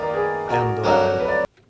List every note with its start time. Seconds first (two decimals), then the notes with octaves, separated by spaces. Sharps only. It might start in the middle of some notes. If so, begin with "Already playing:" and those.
Already playing: D#3 A#3 D#4 A#4 B4 D5 D#5 F5
0.13 G#4 B4
0.49 F#4 A#4
0.84 F2 D3 F#3 D4 F#4 A#4
1.20 B4
1.28 D5